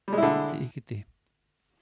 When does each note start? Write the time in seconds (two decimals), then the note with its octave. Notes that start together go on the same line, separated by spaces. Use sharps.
0.08 G3
0.13 G#3
0.18 E4
0.23 D3